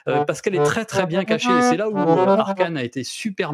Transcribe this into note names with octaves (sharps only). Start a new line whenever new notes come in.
D3
D3
G3
F#3
G3
A3
B3
D3
E3
F#3
G3
A3
G3
F#3